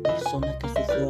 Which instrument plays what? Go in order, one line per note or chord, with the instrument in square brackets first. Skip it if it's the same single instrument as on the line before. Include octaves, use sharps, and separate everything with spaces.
[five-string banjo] E3 D#5
B4 G#5
D#5
A#3
G#3 D#5 E5
A#4 B4 D5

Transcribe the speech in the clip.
persona que sufrió